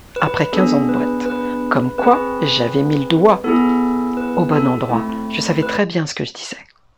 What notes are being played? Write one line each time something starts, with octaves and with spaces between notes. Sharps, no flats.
B4
B3 D4 G#4 A4
B4
B4
C4 G#4 B4
B3 E4 G#4 A4
B4
A4
A3 C4 E4 A4
B4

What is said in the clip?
après 15 ans de boîte. Comme quoi, j'avais mis le doigt au bon endroit. Je savais très bien ce que je disais.